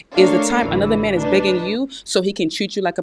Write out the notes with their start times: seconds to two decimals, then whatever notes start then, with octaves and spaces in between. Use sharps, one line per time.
0.16 A3 A#3 D4 A#4 C#5 F5
0.63 A1 D2 E3
1.16 D4 D#4 B4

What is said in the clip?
is the time another man is begging you so he can treat you like a